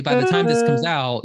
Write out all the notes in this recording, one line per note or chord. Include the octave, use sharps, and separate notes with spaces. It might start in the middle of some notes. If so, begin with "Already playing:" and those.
B3
F#4
G4
A#3